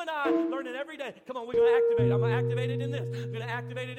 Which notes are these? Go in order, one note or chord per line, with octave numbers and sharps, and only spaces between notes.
D#4 E4 A#4 E5
A#4
B2